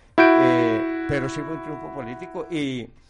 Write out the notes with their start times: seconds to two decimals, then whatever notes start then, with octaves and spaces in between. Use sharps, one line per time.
0.18 E4 F#4 G6 D7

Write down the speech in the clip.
Eh, pero sí fue un triunfo político y,